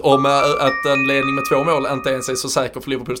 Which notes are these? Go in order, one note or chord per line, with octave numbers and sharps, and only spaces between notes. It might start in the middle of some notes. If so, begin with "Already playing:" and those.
D6
D7
A#6
D#7
D#6